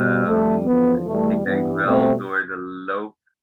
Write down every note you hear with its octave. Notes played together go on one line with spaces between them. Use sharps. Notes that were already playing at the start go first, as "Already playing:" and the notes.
Already playing: B2 G3
F2 D3 G3 A3
E2 D3 F3 B3
E2 B2 G3 A3
G2 E3 G3 B3
B2 G3 A3 C4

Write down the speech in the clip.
Um, ik denk wel door de loop